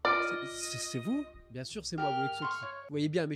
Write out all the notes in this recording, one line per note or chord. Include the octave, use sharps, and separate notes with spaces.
F4 D5 D#5 F6 D7
G4 A#4 F6
C6 C#6
C#5